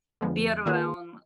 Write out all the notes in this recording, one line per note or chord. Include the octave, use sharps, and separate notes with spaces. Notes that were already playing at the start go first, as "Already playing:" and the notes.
F2 D3 F3 G#3 B3
D#3 A#3 F4 G#4 B4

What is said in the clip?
Первое, он